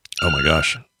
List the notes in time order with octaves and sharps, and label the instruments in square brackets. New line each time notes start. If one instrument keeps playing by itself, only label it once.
[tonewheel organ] F6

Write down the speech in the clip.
Oh my gosh.